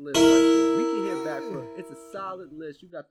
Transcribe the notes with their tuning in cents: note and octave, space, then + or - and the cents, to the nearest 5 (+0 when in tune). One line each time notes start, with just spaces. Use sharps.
E4 +0 A#4 -5